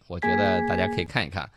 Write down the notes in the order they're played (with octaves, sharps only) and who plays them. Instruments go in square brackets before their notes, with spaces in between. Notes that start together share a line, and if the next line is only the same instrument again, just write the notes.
[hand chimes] A#3 G#4 G#5 G#6 B6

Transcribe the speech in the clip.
我觉得大家可以看一看。